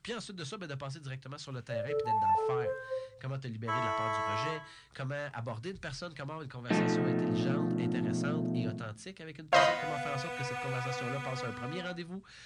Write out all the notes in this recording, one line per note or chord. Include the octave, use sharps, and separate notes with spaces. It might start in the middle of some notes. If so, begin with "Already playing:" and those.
D5
A4
A5
A4
C5
E4 A4 B5 C#6
B2 F3 A3 D#4
B3 C5 D#5 F5 B5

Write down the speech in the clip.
Puis ensuite de ça, ben, de passer directement sur le terrain puis d'être dans le faire. Comment te libérer de la peur du rejet, comment aborder une personne, comment avoir une conversation intelligente, intéressante et authentique avec une personne, comment faire en sorte que cette conversation-là passe à un premier rendez-vous,